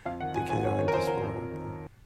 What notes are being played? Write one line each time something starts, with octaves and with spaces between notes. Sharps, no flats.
F2 F5
D#3 F#5
F2 G#5
F2 G#5
F2 C#5
D#3 C#5
A#4
F2 C5
F2 A#4
F2
F2
D#3